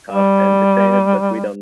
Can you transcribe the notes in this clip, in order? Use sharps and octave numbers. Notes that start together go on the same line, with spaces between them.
G3